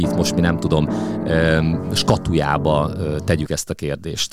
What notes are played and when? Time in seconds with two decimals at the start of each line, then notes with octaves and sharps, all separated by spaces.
0.03 A#1 A2 F3 G#3 D4
0.87 A#1 A2 F3 G#3 D#4
1.71 F#1 F#2 C#3
2.55 F#1 F#2 C#3